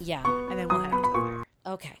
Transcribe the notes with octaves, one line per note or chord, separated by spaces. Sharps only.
B3 C#6
B3
F#3 D#6
B3 B5
B5
A#2 C#6